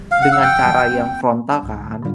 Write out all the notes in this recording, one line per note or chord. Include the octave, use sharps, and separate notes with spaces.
F5
F#5
E6
G5